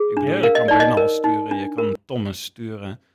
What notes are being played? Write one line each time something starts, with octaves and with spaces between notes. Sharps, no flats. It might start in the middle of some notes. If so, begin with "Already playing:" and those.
Already playing: G#4
D4
A#4 F5
D#5
D#4 D5
D#5
A#4
D#4
D4
A#4